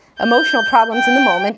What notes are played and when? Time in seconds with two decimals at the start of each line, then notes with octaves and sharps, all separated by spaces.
0.21 G6
0.93 G5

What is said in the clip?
emotional problems in the moment.